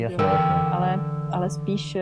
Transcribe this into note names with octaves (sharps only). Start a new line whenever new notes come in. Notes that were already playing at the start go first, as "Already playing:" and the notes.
D3 E3 A#4 G5 E6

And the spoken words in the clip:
Jasné, jasné. Ale, ale spíš,